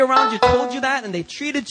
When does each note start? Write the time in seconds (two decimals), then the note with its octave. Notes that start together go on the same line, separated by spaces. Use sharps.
0.16 A4
0.42 B3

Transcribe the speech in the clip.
around you told you that and they treated